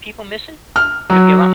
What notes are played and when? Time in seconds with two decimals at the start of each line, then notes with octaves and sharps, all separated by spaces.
0.76 F6
1.10 F#3